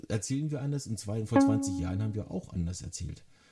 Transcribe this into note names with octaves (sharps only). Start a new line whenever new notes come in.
C#4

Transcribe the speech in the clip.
erzählen wir anders und zwei, vor 20 Jahren haben wir auch anders erzählt.